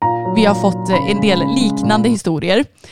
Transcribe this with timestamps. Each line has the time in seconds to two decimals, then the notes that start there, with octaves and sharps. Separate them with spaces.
0.02 A#2 A#5
0.25 F#3
0.47 A#2
0.69 F#3
0.93 C#3 B5
1.15 G#3
1.37 C#3
1.60 G#3
1.83 A#2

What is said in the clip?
Vi har fått eh, en del liknande historier.